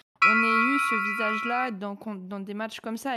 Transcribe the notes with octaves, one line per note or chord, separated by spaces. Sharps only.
C#6 E6 F6 B6 D7 D#7